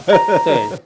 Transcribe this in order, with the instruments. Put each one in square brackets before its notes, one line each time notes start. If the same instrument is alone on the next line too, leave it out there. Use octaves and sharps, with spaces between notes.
[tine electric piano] A#5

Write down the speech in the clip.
对，